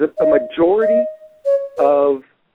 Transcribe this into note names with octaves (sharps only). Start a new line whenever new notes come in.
D#5
D#5
C#5
B4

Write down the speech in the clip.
a, a majority of